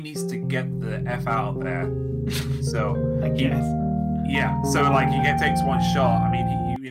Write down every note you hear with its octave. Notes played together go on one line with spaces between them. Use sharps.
F3 G4
C3
G1
G1
C3
C3
D#2 G#4
D#2
C#3
D#2 A#4
D#2 C5
D#2 D#5
D#2 F5
G3
D#2
C#3 A#5
C#3
G5
G#5
D#2 G5
A#1 G5
F3 G5
A#1 G#5
A#1 G5
F3
A#2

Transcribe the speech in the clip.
needs to get the f out of there. So I He- guess. yeah, so like he takes one shot. I mean, he you